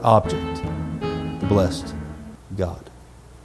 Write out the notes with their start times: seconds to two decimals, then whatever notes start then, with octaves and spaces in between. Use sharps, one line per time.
0.24 E2 D#3 A3 C4 A4
0.63 E2 D#3 A3 C4
1.02 E2 D#3 A3 C4 G#4
1.42 E2 D#3 A3 C4 C#4
1.80 D#2 D#3 A3